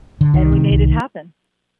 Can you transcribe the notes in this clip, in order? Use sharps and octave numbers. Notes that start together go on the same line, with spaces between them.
D3
C2 D#3
C3
C2